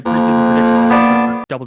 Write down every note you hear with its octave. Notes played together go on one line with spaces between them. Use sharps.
F2 A#3
B3 D4 D5